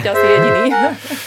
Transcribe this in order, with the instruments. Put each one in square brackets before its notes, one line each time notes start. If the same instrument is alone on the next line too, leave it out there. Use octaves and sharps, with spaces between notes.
[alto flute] G#4 [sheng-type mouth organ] C5 E5
[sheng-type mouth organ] A#4 F#5 [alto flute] G#5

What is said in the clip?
ste asi jediný.